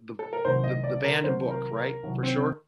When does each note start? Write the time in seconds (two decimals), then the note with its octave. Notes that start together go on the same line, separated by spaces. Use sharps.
0.19 A4
0.33 A#4
0.45 C2 C3 D#3 F#3 C5
0.64 D#5
0.84 D5
1.04 A#4
1.23 C2 C3 D#3 F#3 C5
1.50 A#4
1.77 A#4
2.03 C2 C3 D#3 F#3
2.23 C4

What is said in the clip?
the the the band and book, right? For sure.